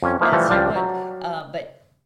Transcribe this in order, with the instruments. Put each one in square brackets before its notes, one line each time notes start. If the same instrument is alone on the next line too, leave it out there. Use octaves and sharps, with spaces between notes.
[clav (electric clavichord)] F2 C#4
E3 F3 A#3 D#4
E3 F3 G3 A3
C#2 F3 G3 D4 F5
F#3